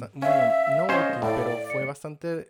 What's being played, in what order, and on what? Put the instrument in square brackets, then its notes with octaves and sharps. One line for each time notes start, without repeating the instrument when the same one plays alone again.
[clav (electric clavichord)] C#4 [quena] E5 [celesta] F5
[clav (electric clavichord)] C#4 C5 [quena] D#5
[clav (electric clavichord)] A2 [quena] D5
[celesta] C#7